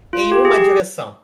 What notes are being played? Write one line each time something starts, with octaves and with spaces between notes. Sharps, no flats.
F4
G4
G#4
G4